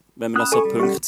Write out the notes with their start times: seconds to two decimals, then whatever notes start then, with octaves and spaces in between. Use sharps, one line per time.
0.36 C#4 B5 D#6 F#6
0.52 A4 G#5 C#6
0.65 G3
0.79 C#4 G4